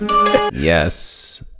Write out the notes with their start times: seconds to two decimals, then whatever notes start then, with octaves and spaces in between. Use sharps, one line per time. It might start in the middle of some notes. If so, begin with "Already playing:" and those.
Already playing: G#3
0.09 D5
0.26 G#4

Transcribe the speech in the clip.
Yes.